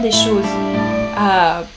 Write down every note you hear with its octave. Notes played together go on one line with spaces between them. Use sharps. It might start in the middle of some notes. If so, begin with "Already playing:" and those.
Already playing: E5 F5
A2 E5
G3 D4
A2 D5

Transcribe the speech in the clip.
des choses euh,